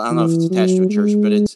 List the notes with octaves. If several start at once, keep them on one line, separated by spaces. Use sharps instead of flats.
E3
F#3
G#3